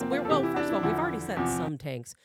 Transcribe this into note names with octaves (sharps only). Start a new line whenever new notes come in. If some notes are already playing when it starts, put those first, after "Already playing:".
Already playing: E2 C3 F3 A#3 C4
F4
A4
E2 C3 E3 G4
E4
D4
E4
E2 D3 F3 E4
E2 C3 F3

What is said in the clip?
We're, well, first of all, we've already sent some tanks.